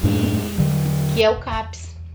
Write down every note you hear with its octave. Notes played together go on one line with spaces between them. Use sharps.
F#2 A2 D4
D3 F#3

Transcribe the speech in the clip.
E que é o CAPS,